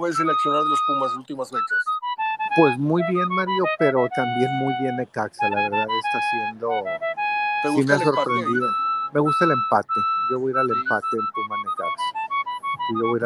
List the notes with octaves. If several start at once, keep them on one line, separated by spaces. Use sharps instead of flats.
E6
D#6
E6
F#6
D#6
B5
A5
A5
G#5
E5
D#6
C#6
B5
D#5
E5
E5
F#5
G#5
A5
G#5
A5
B5
G#5
F#5
E5
E5
G#5
A5
B5
C#6
D#6
F#6
E6
E6
E6
E6
E6
F#6
E6
E6
C#6
C#6
D#6
D#6
C#6
B5
A5
C#6
B5
C#6
B5
D#6
C#6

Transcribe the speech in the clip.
ves el accionar de los Pumas en últimas fechas? Pues muy bien, Mario, pero también muy bien Necaxa. La verdad está siendo. ¿Te gusta el sorprendido. me gusta el empate. Yo voy a ir al empate en Pumas Necaxa. Yo voy a ir